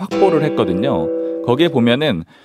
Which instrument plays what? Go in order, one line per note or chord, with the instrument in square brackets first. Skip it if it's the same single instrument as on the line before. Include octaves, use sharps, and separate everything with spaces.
[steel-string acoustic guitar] G3 E4 B4 C#5